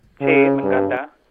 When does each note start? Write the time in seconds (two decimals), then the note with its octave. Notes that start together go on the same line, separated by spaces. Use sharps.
0.22 C#3
0.64 G2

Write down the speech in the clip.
Sí, me encanta,